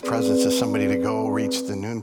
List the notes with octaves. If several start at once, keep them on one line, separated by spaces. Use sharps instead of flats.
C4 G#4 B4 D5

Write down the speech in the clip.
presence to somebody to go reach the noon